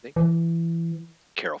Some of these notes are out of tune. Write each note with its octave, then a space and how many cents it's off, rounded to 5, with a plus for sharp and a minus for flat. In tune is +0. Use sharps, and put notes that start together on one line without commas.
E3 +20